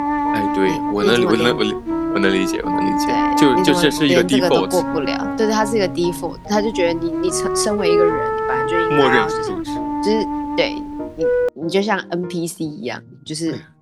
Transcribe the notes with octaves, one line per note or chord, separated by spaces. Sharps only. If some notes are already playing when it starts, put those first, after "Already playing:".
Already playing: D4
G#4
F#4
E4
D4
C#4
C#4
D4
D4
E4
E4
F#4
G#4
A4
G#4
A4
F#4
E4
D4
B4